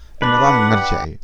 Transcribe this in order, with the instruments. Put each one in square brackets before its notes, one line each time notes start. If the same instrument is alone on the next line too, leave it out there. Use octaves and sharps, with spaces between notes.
[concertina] D4 [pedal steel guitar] B4
[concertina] F#5
G4